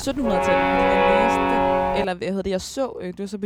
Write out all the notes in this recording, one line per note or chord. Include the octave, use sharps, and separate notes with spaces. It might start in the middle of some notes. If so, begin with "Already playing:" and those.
C#3 F#3 C#4 C#5
B4
G#4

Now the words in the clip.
Ja. 1700-tallet, fordi jeg læste, eller hvad hedder det, jeg så, øh, det var så på